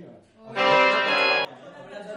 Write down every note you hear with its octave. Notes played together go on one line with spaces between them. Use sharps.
G3 C4
G2 D#3 C#4 D4 F4 G#5